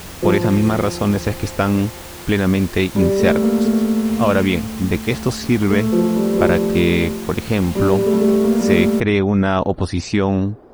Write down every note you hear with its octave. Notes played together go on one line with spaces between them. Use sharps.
F3
G3
A3
A#3
A3
A3
F3
G3
G3
F3
G3
G3
A3
G3
A3
A#3
G3
A3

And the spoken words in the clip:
por esas mismas razones es que están plenamente insertos. Ahora bien, ¿de qué esto sirve para que, por ejemplo, se cree una oposición,